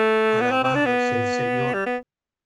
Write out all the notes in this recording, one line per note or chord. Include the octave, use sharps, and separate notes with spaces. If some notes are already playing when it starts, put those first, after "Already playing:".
Already playing: A3
B3
C4
C4
D4
B3
G3
B3